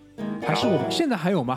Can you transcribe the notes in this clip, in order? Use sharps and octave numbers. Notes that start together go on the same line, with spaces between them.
D#3 G#3 A#3
F4 A#4 D5 F#5 G#5
F#4 G4 A#4 B4 D5 D#5
E3 F#3 G3 A#4 F#5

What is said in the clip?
还是我们现在还有吗？